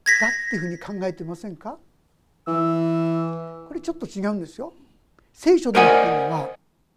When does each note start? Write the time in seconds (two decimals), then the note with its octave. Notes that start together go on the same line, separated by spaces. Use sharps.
0.06 G#6 A#6 B6
2.47 E3 E6
5.75 A#4 C5 D5 D#5 F#5 G#5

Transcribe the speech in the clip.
だっていうふうに考えてませんか？これちょっと違うんですよ。聖書で言ってるのは